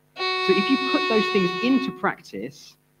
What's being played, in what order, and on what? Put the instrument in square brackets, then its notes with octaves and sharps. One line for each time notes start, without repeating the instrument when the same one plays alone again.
[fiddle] F#4